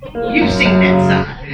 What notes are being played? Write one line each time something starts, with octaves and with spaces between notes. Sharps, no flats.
A#3
F#2
F#2
C#3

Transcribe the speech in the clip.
You've seen that sign.